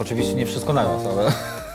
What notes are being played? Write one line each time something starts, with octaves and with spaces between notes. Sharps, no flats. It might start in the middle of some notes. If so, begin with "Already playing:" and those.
Already playing: G2 A#3
G2 G3 A#3
A#2 A#3 F4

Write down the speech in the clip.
Oczywiście nie wszystko naraz, ale...